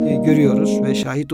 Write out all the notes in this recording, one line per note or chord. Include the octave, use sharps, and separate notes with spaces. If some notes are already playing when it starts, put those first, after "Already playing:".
Already playing: A#3 D#4
G3
C4
G#3